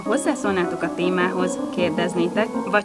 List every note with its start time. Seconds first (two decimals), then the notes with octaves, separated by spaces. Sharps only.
0.06 C#4 D#4
0.25 C4 D4
0.44 C4 D4
0.63 E4 F#4
0.82 D4 E4
1.02 C#4 D#4
1.21 A#3 C4
1.40 B3 C#4
1.59 C4 D4
1.77 G#3 A#3
1.97 G#3 A#3
2.16 A3 B3
2.35 A3 B3
2.54 A#3 C4